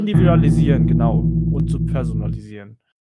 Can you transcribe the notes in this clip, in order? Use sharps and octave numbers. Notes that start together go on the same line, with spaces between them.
A#1 A#2 D#3 E3